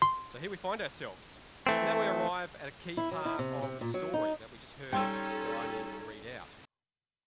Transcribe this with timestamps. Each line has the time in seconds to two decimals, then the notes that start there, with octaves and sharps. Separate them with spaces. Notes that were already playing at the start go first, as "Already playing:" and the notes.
0.02 C6
1.67 E3 A3 C4
2.97 E4
3.11 F#3
3.25 E4
3.39 C3
3.62 C3
3.81 A#2
3.94 F#3
4.14 D#4
4.93 G3 C#4 D#4 A4 G5 C6 E6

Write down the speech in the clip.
So here we find ourselves. And then we arrive at a key part of the story that we just heard Bryony read out.